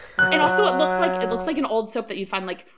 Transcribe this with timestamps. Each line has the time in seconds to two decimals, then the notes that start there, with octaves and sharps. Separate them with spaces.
0.19 F#3 F#6